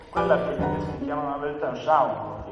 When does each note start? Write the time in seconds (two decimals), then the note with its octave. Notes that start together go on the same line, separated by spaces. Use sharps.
0.16 A#1 F4 B4 D5 G#5 D6
0.58 F#1 D#2 D4 B4 F#5 A#5
1.01 C#4